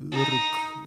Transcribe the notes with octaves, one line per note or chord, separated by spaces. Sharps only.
D#4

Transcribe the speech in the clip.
örug